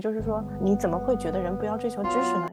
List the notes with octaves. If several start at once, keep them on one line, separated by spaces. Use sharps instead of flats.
G1 G#3 B3
F#3 B3 F4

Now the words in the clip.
就是说，你怎么会觉得人不要追求知识呢？